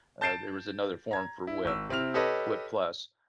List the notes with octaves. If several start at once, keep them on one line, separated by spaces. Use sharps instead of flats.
A5 G6 A6 C7 D7 E7
A#5 G#6
E4
G#1 E6
C3 C4 E4 F6 F7
G4 A4 B4 C#5 D#5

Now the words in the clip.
Uh, there was another form for WHIP, WHIP Plus.